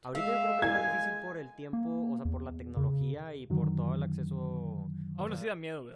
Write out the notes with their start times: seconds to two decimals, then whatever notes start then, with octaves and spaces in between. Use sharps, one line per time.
0.15 G#3 E5 F5
0.62 G#5 G#6
1.73 A#3
2.25 E2
2.76 C#3
3.50 F#2 D3 D#3 F#3